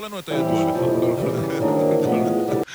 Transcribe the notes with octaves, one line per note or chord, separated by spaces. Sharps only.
E3 G3 C4 E4 G4
F2 C3 F3
C#3 E3 G3
G#2 D#3 F#3 A#3 D4
A2 F3 G#3 B3
D3 G3